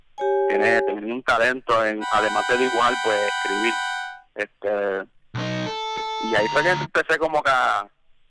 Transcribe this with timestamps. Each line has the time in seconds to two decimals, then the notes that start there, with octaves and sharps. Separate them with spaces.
0.18 G4 C#5 G#5
2.02 F#5 G5 B5
5.35 B1 D#4
5.66 A4
5.97 A4
6.38 D2 A#5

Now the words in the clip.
tiene, tiene un talento en, además de igual, pues escribir. Este y ahí fue que empecé como que a